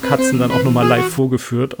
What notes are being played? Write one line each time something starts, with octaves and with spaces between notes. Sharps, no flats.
C4 B4
C4 C5
E3
C4 B4
E3
E3 G#4
E3 F#4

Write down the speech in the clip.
Katzen dann auch noch mal live vorgeführt.